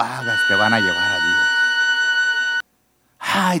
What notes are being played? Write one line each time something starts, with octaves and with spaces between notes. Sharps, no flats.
A#5 F#6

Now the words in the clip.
hagas, te van a llevar a Dios. Ay,